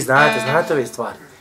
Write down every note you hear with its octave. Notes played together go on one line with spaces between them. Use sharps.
A3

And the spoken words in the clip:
znate, znate ove stvari.